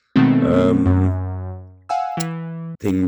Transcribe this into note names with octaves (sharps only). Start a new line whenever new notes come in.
B2 D#3 G#3 A3 B3 C4
F#2
F5 F#5 G#5 E6
E3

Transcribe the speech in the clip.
Um, ting